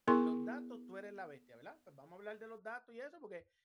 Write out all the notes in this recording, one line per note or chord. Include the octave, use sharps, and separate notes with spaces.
B3 E4 G#4 A#4 C6 C#6